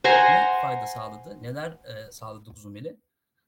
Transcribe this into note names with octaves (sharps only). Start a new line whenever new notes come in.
C5 F#5 G#5 A#5